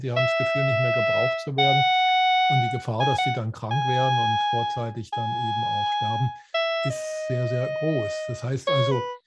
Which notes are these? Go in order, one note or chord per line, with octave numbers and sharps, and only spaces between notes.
E5
F#5
G#5
F#5
G#5
G#5
E5
D#5
C#5
B4